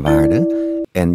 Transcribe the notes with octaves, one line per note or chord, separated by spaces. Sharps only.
E4 D5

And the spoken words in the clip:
waarden. En